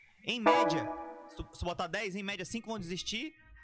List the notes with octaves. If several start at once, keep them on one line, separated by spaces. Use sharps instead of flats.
D#4 E4 B4 D5 G#5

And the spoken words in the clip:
em média, se tu, se botar 10, em média 5 vão desistir,